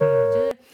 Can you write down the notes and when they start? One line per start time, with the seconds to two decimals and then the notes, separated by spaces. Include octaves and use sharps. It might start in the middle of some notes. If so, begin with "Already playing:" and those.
Already playing: A#4 C#5